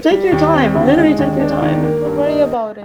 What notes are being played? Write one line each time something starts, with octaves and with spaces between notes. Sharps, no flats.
G3
D#2
C4
D3
G#3
D#2
D4
D#3
A#3
G2
D#4